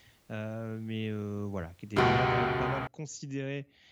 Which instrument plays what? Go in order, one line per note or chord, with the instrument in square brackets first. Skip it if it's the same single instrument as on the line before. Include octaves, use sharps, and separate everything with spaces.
[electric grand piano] C#2 F#2 B2 [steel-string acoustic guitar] F#4 G4